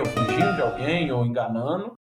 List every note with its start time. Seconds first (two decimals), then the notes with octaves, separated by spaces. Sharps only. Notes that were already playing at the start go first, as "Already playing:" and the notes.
0.05 D5
0.17 D#5
0.28 F#4
0.40 F5